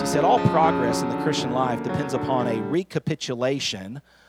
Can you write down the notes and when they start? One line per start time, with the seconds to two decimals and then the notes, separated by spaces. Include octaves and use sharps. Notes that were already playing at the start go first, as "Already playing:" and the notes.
Already playing: C#2 C#3 F3
0.13 G#3
0.37 F3
0.63 C#3
0.88 F#3
1.13 D3
1.38 D2
1.64 A#3
1.89 F#3
2.14 D3
2.40 G3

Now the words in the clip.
He said, All progress in the Christian life depends upon a recapitulation